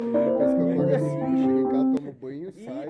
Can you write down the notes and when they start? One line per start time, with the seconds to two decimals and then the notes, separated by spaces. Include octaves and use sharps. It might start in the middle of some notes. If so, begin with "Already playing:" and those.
Already playing: A#3
0.14 E4 D5
0.26 C5
0.35 C4 D5
0.57 F3
0.78 D3 C5
1.01 E4
1.21 C4
1.43 G4
1.65 C4